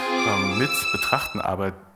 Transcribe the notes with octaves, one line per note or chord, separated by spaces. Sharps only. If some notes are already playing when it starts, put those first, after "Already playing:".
Already playing: C4 F4 G#4
D6
E6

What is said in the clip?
ähm, mit betrachten. Aber